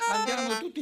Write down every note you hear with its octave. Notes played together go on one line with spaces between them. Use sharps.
A#4
A4
C4
C4
A3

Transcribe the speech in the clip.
andiamo tutti